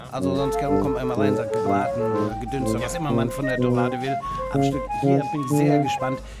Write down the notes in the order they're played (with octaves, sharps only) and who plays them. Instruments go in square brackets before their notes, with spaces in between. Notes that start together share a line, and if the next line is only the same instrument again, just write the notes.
[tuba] F#2 [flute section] C#5
[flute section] A4
F5
[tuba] G2 [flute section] A4
[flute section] A4
A4
[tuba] G#2 [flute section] A4
[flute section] C#5
A4
[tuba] G2 [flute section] F5
[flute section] C#5
A4
[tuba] G#2 [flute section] C5
[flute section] G5
G5
[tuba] A2 [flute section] C5
[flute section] C5
G5
[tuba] A#2 [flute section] C5
[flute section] C5
D#5
[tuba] B2 [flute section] C5
[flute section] C5
G5
F5
C#6
C5
[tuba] C#3 [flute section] F5
[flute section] C5
G#5
[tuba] C#3 [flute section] F5
[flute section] G#5
C#6
[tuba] D3 [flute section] G#5
[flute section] F5
G#5
C5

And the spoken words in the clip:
Also sonst kommt man immer rein, sagt gebraten oder gedünstet, was Ja. immer man von der Dorade will am Stück. Hier bin ich sehr gespannt.